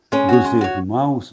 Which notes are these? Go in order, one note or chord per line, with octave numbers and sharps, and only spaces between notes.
G#3 C#4
F#4 C#5
G#3
F#4 C#5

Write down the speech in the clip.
dos irmãos